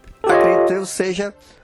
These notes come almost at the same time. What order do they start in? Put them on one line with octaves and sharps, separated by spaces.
A4 G4 F4 C#5 D#5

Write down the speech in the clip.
acredito eu, seja